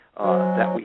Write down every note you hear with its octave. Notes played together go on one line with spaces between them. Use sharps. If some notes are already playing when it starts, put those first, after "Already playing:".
F#3 F#4 C5 D#5 G#5